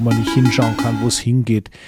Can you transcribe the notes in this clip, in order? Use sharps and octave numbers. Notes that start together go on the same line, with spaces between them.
C#4
E4
C#4
D4
C#4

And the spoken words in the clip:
man nicht hinschauen kann, wo es hingeht.